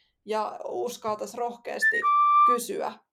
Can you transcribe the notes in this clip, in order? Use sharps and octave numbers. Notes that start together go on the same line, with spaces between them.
A6
A#6
D6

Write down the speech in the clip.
ja uskaltaisi rohkeasti kysyä,